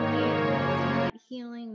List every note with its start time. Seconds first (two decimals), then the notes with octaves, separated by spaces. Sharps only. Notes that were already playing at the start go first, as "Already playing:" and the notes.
Already playing: G#2 D#3 A#3 D#4 C#5
0.26 F#2 C#3 F3 A#3